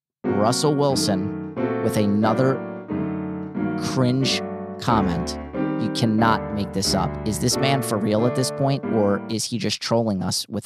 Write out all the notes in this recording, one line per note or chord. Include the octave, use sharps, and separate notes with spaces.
C3 F#3 A#3 F#4
F#2 D#3 A3
A#2 A3 C4 F#4 A4
A2 F#3 A#3 D4
F#2 D3 A3 D#4
G2 D#3 F#3 A#3
G2 F#3 A3 D4 F#4
D2 D3 A3 C4 F#4
D#3 G3 C4 G4
D#2 D3 G3 D4 A4
D2 D3 G3
A#2 A3 D4 F#4 A4
D3 A3 D4
A2 G3 A#3